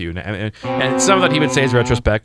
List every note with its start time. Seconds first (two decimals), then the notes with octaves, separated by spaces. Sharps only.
0.65 B2 C4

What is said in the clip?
you. And, and some of that he would say is retrospect,